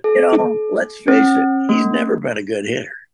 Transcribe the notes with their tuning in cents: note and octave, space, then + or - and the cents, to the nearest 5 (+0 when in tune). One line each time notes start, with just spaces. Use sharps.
A4 -40
C#4 -45
A3 +45